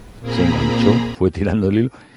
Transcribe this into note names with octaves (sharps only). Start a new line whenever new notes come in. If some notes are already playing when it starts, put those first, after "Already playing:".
A#2 A#3 C4 G#4 A#5 B5